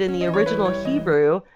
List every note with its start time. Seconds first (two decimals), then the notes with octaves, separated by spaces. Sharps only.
0.08 C#4
0.21 D#5
0.28 E3
0.34 C#5
0.46 E4 B4
0.65 G3 C#5
0.85 E3 D#5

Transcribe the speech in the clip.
in the original Hebrew